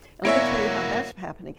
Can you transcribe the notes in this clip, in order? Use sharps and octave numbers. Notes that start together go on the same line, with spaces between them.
A#3 B3 E4 F#4 C#5 D5 E5 G#5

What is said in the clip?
And let me tell you how that's happening.